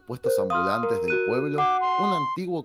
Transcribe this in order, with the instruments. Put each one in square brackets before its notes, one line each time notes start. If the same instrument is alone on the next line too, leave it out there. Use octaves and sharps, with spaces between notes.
[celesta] A#4 C5
[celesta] F5 C6 F6 [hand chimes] D#6
[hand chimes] A#4
[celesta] F#4 F#6 D#7
[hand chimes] F#5 [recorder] D6
[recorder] C6